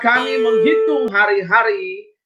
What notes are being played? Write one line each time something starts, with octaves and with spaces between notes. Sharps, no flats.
A3